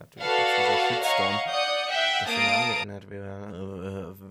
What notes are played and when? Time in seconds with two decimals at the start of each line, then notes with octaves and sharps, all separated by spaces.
0.19 F#4 A4 B4 D5 F5 F#5
1.02 C#5 D#5 F5 F#5 A#5 C#6
1.49 D5 F#5 D#6 G6 C#7
1.90 E5 F#5 G5 F#6 G6
2.28 A#3 F5 A5 A#5 D#6 D7